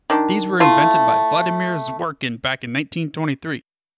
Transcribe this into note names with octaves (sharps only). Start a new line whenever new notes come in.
D#3 D4
A3 E4 F4